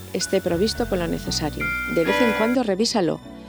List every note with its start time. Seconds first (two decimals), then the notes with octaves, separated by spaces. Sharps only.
0.21 F#6
1.60 F6 C7 D7
2.05 D4 B4 G#6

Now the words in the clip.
esté provisto con lo necesario. De vez en cuando revísalo